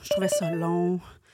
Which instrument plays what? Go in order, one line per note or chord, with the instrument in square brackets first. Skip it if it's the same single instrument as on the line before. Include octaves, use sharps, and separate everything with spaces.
[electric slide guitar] D5
D5
D5
E5
A4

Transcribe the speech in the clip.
Je trouvais ça long.